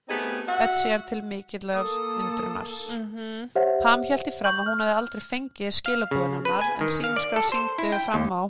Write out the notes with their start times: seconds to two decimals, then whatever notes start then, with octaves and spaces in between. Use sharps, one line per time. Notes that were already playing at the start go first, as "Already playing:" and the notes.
0.08 A3 B3 C4 D#4 G4 G#4
0.47 F#4 E5 F#5
1.75 A#3 A4 D#6
3.55 G4 C5 C#5 E5 F#5
4.44 C#6 G6 F#7
4.66 F6
5.86 F5
6.11 C#3
6.45 B4
6.61 G#5
6.81 D#3
7.04 F5
7.16 D5
7.36 A4
7.52 C5
7.78 E4
7.92 G5
8.14 D#2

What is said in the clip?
Betsy er til mikillar undrunar. Mhm. Pam hjælti fram að hún hefði aldrei fengið skilabúðin hennar en símaskrá síndu fram á